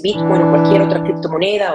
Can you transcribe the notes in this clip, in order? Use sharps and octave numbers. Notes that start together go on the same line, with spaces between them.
E3 D4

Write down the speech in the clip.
Bitcoin o cualquier otra criptomoneda